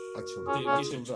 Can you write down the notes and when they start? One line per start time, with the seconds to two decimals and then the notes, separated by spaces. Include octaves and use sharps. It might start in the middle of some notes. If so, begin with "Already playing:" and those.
Already playing: F#4 A#4
0.46 C#4 F4 G#4
0.67 C#4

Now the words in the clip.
Açıldı. De- geç açıldı.